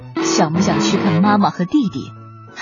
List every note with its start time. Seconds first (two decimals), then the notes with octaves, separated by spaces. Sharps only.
0.17 E4 F#4 A4
0.54 G#2 E3 G#3
0.69 G#3 A3 E4 G#4 A4
0.90 E3 F#3 G3 A3 A#3
1.05 G#2 D#4 G#4 C5
1.23 A2 C4